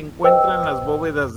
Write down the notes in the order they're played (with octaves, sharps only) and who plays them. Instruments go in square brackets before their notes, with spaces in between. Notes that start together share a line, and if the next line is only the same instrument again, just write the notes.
[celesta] B4 C5 D#5 G5 E6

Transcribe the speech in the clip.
encuentra en las bóvedas